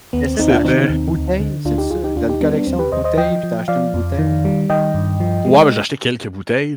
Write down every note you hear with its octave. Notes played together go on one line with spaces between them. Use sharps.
D#2 B3
C4
D#2 C4 D#4
D4 F4
D#3 C4 D#4
D#2
D2
D3
D2 D4 F4
D#4 G4
D2 F4 G#4
D#4 G4
D#2 D4 F4
D#4 G4
G3 B3 D4
B3 D4
D#2 C4
G4 B4
D#2 C5 D#5
C5 D#5
F3 D#5 G5
F3
F3 D5 F5
F2
D#3
G3
D#3 D#5 G5
G2
F3
G#3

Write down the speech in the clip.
C'était une bouteille, c'est ça? T'as une collection de bouteilles, puis t'as acheté une bouteille? Ouais, j'ai acheté quelques bouteilles.